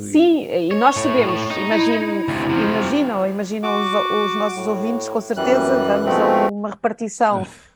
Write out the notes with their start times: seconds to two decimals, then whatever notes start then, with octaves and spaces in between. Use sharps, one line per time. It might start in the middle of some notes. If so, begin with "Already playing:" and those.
0.71 C#5
0.96 A2 C#5
1.50 D#4
1.71 E4
2.28 D2 C3
2.49 C3 F3
3.63 F#4 D6
4.56 A2
5.37 F#2 E3 G3 F#6
6.06 G#2 B2 F3 G#3 A3 C4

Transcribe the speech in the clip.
Sim, e, nós sabemos, imagine, imaginam, imaginam os, os, nossos ouvintes, com certeza, vamos a uma repartição